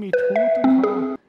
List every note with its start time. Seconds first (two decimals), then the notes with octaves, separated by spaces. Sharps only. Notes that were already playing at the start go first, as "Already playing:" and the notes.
0.13 B4
0.36 E5
0.64 C4
0.83 G#4